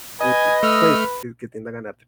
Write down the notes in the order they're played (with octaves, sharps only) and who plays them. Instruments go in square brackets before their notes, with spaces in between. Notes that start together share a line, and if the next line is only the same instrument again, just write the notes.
[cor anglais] B4 [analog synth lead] D#5 [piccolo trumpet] G#5
[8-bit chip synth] A3 F6 [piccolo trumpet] E6